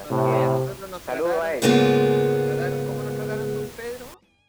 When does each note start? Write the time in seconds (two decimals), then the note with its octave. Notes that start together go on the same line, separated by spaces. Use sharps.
0.11 A2 C3
1.62 G#2 C#3 G#3 A#3 B3 F4